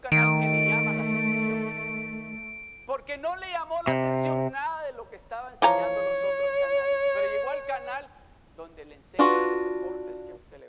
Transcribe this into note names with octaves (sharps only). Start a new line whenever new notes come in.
D#3 A3 D7
C3
E3 F3 C#5 A#5
D4 F4 F#4 B4